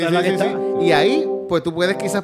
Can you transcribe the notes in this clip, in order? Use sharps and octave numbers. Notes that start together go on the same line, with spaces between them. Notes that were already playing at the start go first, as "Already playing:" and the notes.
G#2 G3 C4 G4
C3 E3 G3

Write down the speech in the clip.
sabes sí, la que sí, está. Y ahí, pues tú puedes quizás